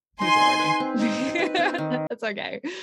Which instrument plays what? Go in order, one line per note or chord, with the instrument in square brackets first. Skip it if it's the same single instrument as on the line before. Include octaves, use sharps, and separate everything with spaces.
[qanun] D#4 [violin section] G#5 C6
[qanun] C4
B4
C4
D#4
C4
B4
C4
D#3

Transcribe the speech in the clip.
He's Yeah. 40. That's okay.